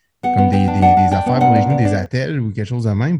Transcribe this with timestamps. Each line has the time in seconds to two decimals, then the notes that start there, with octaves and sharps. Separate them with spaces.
0.23 B3 F#5
0.38 B3
0.53 B3 G5
0.68 D4
0.82 D4 F#5
0.97 D4
1.11 D4 G5
1.26 B3
1.41 A#2 F#5
1.56 D4
1.70 B3
1.85 D4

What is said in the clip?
comme des, des- des affaires pour les genoux, des attelles ou quelque chose de même